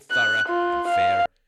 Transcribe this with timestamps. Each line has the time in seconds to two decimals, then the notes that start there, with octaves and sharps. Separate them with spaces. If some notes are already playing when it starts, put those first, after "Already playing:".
0.12 F#6
0.49 F4
0.88 F5